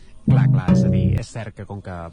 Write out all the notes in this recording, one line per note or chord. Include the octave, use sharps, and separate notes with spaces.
C3 D#3 G#3
C2 G2 F#3